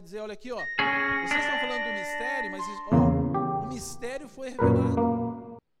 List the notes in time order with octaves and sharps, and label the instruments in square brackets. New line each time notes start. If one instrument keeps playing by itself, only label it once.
[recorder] A#6
[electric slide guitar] C#4 G#4
D4
[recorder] C6
[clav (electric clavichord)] E2 C#3 A#3
G4
F#2 A#2 A#4 B4
A#3